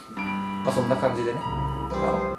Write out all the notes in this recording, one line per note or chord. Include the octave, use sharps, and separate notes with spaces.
G2 B5 D7
D#2 B2 C#4 E4
C2 C#3 F#3 A#5
F1 C2 E3 G3 C5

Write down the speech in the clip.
まあ、そんな感じでねあの